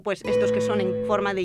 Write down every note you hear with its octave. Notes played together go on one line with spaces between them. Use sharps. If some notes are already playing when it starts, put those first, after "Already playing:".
G#1 A2 F#4 B4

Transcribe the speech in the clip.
pues estos que son en forma de